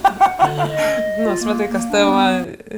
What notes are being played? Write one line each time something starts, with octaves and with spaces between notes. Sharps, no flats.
F#5
D3
D#5
D#5
F4
A#3
A#3
D4
B3